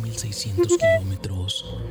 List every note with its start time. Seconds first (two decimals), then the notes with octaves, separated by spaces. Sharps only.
0.58 F4
0.69 F4
0.81 E5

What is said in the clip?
1.600 kilómetros.